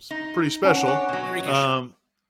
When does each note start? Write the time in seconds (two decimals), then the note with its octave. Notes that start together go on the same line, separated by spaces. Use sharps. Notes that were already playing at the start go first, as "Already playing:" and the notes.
0.11 D#4
0.65 C#4 F#5
0.86 D4 C#5
1.09 B2 F#3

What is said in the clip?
pretty special. Freakish. Um,